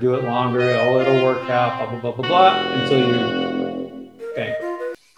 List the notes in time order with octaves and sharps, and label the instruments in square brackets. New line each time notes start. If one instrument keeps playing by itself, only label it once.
[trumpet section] G4
D#5
F4
C4
[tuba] F1 [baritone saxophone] F#4
[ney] A#4
D#5
F4
B4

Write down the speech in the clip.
do it longer. Oh it'll work out blah blah blah blah blah until you bankrupt.